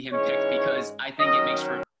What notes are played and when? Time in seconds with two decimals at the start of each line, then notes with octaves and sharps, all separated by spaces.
0.12 G#2 E3 G#3 C#4 C#5
1.19 D#3 F#3 C#4 D#5